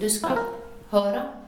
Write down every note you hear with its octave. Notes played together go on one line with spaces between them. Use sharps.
E4
C4
A#4